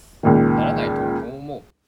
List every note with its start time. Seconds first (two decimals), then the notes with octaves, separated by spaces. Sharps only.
0.23 C#2 A#2 D#3